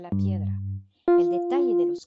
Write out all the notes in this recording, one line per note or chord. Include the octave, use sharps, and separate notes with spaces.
G2
F4